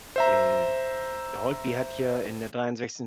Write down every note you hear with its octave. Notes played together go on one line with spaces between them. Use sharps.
C5 E5 A#5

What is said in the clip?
äh, Holtby hat ja in der 63.